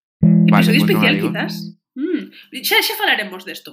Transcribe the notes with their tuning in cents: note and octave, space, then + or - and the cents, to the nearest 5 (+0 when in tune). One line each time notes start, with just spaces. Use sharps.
E3 +35 G#3 +0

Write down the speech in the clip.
Episodio vale, especial, pues quizás? Mm. Xa, xa falaremos desto.